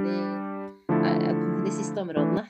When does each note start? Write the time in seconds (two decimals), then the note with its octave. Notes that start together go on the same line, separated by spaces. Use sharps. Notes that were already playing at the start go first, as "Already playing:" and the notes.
Already playing: G3 D4 G4
0.89 D3 F3 A3 E4 A4
2.17 E3 A3 D4